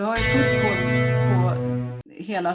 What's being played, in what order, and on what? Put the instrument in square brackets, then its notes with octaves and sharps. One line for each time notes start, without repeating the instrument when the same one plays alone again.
[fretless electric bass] G#1 [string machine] B2 [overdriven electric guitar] A3 [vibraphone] B4